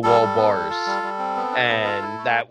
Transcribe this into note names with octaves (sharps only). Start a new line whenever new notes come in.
G3 A4
G3
B3
G3
F4
G3
G3
C4
B3
D4
B3
F4
E4
A3